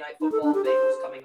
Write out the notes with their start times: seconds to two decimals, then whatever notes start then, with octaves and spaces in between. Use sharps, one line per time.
0.21 D#4
0.32 A4
0.43 D4
0.54 G4
0.66 C5